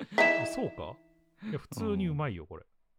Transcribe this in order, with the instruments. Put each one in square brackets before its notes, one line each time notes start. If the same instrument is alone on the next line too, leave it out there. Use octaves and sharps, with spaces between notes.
[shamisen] E3 D#4 E4 [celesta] B6 E7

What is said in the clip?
そうか？いや、普通にうまいよ、これ。